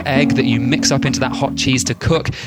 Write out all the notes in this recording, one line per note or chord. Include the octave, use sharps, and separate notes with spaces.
A#3 C#4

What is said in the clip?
egg that you mix up into that hot cheese to cook,